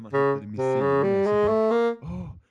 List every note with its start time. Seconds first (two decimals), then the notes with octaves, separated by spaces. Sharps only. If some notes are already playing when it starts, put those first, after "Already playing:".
0.13 C#3
0.58 C3
0.81 C#3
1.03 G3
1.27 G#3
1.48 A3
1.71 A#3